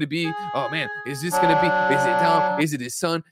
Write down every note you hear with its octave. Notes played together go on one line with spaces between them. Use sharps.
G#4
F#3 D4